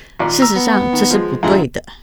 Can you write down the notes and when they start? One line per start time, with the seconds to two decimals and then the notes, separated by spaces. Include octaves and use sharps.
0.19 G#1 A#2 D5
0.42 A#5 E6
0.56 B3
0.93 D#3
1.10 F3 G#3
1.43 E2 A#2 D3 G#3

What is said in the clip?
事实上，这是不对的。